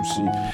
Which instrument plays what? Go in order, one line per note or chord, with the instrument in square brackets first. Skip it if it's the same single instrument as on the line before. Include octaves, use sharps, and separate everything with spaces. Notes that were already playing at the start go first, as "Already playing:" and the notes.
Already playing: [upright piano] E3 G#5
G#5
G#2
F#5